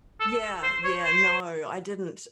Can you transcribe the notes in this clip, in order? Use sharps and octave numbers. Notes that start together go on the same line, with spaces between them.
A4
C5
C#5
C5